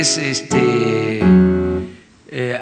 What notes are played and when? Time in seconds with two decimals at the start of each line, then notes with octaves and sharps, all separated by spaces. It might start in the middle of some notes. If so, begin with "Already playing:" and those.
Already playing: B2 G#3 C#4 E4
0.50 D3 A3 D4 F#4 A4
1.21 E2 B2 F#3 C#4